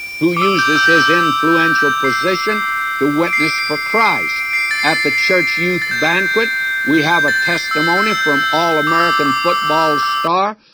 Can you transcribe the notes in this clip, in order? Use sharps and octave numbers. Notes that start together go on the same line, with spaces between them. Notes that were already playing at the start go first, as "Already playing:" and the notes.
Already playing: D7
D6
E6
G6
E6
G6
E6
G6
C7
D7
C7
C7
D7
C7
A6
C7
A6
A6
G6
G6
G6
A6
C7
E6
E6
G6
E6
D6
E6
D6
E6
E6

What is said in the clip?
who uses his influential position to witness for Christ. At the church youth banquet, we have a testimony from All American football star